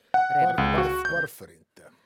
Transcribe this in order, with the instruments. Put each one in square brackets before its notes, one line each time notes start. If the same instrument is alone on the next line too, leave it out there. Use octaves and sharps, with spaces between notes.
[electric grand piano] F#5
C#2
F#4
G6